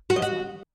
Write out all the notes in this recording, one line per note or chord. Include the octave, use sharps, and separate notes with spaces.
F#4
D#5
F#4